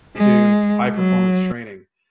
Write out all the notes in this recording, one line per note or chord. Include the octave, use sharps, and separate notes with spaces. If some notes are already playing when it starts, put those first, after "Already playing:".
G#3
F#3